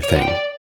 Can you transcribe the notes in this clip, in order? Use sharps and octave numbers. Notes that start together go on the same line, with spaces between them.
C#5
A#4
F#5
G5
D5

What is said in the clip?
thing,